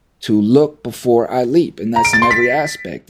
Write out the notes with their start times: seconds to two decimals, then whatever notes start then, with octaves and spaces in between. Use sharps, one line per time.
1.96 A#5
2.05 D7
2.13 A6
2.22 C6
2.31 B6